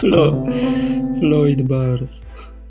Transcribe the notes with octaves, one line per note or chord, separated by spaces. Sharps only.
D3
C3
B3
C4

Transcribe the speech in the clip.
Flo... Floyd Bars.